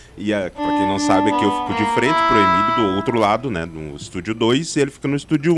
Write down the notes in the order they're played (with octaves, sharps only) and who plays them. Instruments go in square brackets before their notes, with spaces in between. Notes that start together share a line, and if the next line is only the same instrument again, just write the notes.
[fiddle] D4
D4
B3
A#3
E4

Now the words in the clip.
e a, pra quem não sabe, aqui eu fico de frente pro Emílio, do outro lado, né, no estúdio 2, e ele fica no estúdio 1.